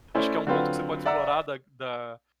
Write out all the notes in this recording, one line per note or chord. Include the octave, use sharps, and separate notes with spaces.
A3 C#4 E4 C5 D5
D3 F#3 C4 F4 B4
D5 E5 F#5 A#5 E6